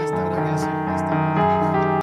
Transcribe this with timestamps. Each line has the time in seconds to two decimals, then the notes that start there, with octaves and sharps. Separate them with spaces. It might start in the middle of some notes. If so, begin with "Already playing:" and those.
Already playing: D#3 A4
0.13 F#2
0.37 D#3
0.62 D#3
0.87 F#2
1.12 D#3
1.37 F#2 G#4
1.55 G#4
1.61 D#3
1.74 G4